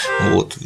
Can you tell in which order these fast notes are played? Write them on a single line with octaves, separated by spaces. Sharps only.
C5 G4 A#4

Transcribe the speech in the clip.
Вот.